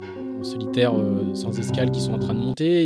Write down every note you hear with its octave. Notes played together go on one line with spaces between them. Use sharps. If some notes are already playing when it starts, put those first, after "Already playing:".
Already playing: F#4
C4
F#4
C4
G3
G3
C3
C2
G3
C3